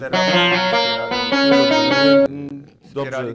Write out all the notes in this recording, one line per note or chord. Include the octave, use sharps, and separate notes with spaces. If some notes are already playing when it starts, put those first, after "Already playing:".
F#3
D#3
F3
F#3
A#3
B3
C#4
B3
D#4
C#4